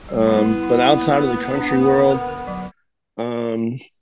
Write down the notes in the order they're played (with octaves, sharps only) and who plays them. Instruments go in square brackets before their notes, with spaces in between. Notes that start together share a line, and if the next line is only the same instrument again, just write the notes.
[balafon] G3
[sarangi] B3 [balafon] E4
[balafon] E4
E4
E4
A#3
A#4
A#3
D4
A#3
D3
A#4
A#4
F#3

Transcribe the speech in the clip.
Um, but outside of the country world, um,